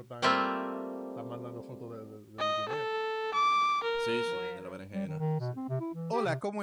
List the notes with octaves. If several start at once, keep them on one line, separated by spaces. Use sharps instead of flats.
G3 A3 A#3 C4 F4 E5
D#5
A4
D6
A#4
G3
D#3
D#3
B2
C4
C3
E4
E3
G4
C3